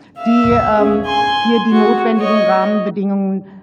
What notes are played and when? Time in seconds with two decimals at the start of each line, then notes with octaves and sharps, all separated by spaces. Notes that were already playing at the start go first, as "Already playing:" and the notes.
0.18 E5 F5
0.75 C#4 G#4
1.04 G#5 C6
1.72 F#4 G#4
2.17 C#5 D#5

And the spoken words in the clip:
die ähm, hier die notwendigen Rahmenbedingungen